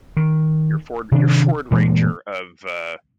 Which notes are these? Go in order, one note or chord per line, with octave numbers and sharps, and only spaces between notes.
D#3
C3 D#3 D4
G2 A#2 E3 G#3